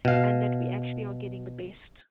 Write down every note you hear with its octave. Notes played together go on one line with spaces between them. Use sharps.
B2 F5